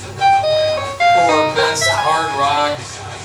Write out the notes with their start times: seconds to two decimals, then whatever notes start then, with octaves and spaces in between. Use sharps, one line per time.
0.21 G5
0.43 D#5
0.77 C#5
1.00 F5
1.28 D#4
1.55 A#4
1.81 E5
1.97 G#5
2.56 D4